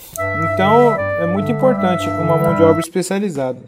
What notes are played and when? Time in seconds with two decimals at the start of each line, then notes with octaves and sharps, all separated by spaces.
0.17 G2 E5
0.37 G2
0.57 D3 E5
0.77 G3
0.97 G2 D5
1.17 G2
1.36 D3 E5
1.57 G3
1.77 G2 E5
1.97 G2
2.17 D3
2.37 G3
2.57 G2